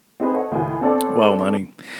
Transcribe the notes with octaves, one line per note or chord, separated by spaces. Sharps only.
C4 D#4 G#4 B4
A4 C5 C#5 D#5 F#5
C#2 A2 D#3 F4 F#4 G#5
B3 C4 D4 A4 C#5 D5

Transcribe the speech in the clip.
Wow, Manny.